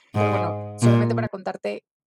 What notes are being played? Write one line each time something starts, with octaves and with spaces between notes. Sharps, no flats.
G#2
A#2